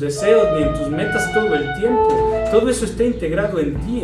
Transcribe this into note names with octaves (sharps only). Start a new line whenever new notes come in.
D#5
F#5
A4
E5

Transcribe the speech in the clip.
deseos, ni en tus metas todo el tiempo. Todo eso está integrado en ti.